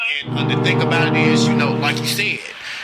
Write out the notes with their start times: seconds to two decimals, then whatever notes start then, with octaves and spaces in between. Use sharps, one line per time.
0.24 B2 D3 D#3 G3 A#3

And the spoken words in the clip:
And, and the thing about it is, you know, like you said,